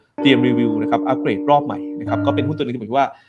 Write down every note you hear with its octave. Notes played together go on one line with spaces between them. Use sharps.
D4 F#4 A#4
G#2 D4 D#5 F6